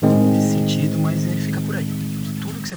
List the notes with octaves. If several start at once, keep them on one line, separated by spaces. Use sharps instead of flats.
A2 D#3 G#3 C4